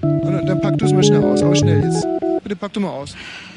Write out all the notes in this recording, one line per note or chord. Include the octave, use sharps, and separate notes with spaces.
D3 E4
D3
D3
D3
D3 F#4
G#3 G#4
D4 F#4
D3 G#4
G#2 G#4
E3 F#4
G#4
E4 F#4
E4 F#4